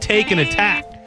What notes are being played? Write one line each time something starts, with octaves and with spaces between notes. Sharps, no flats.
C4
D4
E4
D4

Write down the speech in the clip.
take and attack.